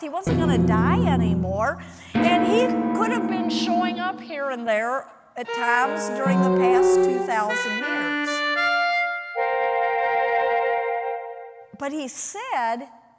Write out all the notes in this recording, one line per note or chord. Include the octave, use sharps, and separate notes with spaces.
F2 B2 E3
A3 A#3 C4 D#4 E4 B4
A#4
G#3
F#3 C5
G4
B4
D4
D5
F5
A#4 C5 F5 G5